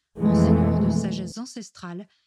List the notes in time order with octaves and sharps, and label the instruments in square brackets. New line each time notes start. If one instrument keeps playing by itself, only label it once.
[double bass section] F2 B2 E3 G#3 A3